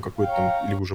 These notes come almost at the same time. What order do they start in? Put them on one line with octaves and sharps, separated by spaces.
F5 G5 C#5 A#5